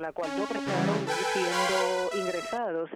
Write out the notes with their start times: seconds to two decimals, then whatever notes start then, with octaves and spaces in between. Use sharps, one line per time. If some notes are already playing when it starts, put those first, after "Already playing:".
0.23 C#4
0.66 C#3 E3 G3
1.07 A4 B4 G5 G#5
1.50 B4 C#5 F5 G5 B5 C6
1.80 B4
2.11 E5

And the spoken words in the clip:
la cual no prestaron siendo ingresados